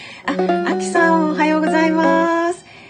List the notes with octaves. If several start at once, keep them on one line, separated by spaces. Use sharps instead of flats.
F#3
F#4
F4
G3
F#4
F#3 F#4
F#3
F4
C#4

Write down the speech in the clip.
あきさんおはようございます。